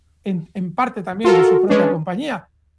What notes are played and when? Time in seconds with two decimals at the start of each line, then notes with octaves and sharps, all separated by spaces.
1.24 F4 F#4 A4 A#4
1.69 G#3 C#4 D4 B4